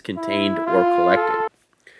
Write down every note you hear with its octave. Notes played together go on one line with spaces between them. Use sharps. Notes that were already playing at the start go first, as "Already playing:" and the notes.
E4
F4
A4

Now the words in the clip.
contained or collected.